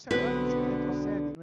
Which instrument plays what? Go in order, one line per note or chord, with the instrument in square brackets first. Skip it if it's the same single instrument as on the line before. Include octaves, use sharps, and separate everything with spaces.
[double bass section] B1 B3 C4 [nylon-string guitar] D3 [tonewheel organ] F#4 [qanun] B4